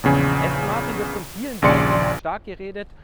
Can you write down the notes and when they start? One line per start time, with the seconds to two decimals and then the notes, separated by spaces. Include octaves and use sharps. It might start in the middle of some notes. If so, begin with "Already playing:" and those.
0.03 A#1 E2 C#3 G#5
1.62 A#1 D#2 C#3 D5 C6 C#7